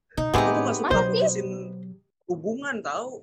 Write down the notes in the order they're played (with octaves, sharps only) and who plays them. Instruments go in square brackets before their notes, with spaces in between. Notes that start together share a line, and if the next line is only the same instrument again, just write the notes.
[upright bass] B2 [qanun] D#4
[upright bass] A2 D#3 [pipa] C3 G#3 B3 [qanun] G4 G#4 A#5
[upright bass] B2 F#3 [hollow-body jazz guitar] C5